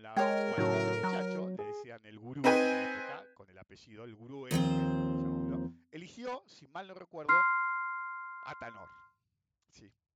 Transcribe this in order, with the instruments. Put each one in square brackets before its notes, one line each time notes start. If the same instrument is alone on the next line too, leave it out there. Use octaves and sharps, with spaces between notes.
[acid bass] G#3 [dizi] A#4 [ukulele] C#5 G5
[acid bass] A2 [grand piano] C#3 F#3
[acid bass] F#3 [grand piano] A#5
[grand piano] G#4
[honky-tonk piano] C4 D#4 B4 G5 G#5
[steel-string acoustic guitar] D#2 F3 C4 C5
[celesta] C6 F6 C7